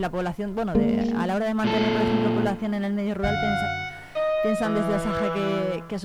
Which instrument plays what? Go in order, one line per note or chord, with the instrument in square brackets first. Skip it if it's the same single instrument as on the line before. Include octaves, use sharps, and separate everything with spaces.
[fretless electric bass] G#3 A#3
[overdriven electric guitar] A#2 A4
[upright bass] F#2 D3 [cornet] F5 [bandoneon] F#5
[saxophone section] D#5
E3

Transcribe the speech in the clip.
la población, bueno, de, a la hora de mantener, por ejemplo, población en el medio rural, ¿piensan desde Asaja que, que es